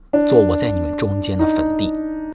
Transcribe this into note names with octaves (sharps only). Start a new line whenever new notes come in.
D4
D#4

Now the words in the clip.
做我在你们中间的坟地。